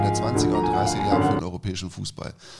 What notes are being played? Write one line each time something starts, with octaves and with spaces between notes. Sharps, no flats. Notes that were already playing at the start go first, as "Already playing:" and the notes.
Already playing: G#1 G#2 F3 D#5 F5 G#5
D2 D3 F3
A#5
G#5
F#5
F5
G#5
G#1 F#2 D3 F5
F#5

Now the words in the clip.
der 20er und 30er Jahre für den europäischen Fußball.